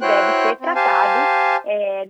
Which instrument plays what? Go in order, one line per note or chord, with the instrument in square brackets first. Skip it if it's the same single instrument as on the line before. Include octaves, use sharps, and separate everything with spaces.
[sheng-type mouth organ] E4 F#4 C5 C#5 G5 F#6
C4
G4 C5 F5 G#5 A5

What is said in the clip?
deve ser tratado é,